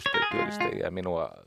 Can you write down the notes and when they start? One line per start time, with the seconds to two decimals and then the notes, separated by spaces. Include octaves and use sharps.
0.06 C#5
0.14 A#4
0.22 G#4
0.31 G#3 F4
0.61 F4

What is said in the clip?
työllistäjiä ja minua